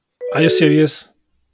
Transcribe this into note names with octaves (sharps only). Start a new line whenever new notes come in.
B4
D5
A4
F#4